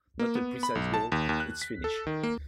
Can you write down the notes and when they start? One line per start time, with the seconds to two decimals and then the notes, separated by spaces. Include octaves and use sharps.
0.19 A#3
0.35 B3
0.63 B5
0.75 B1
0.94 A5
1.12 D#2
1.29 D#2
1.40 F#6
1.62 B6
1.84 A4
2.07 D#3
2.23 A#3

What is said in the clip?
not a precise goal, it's finished.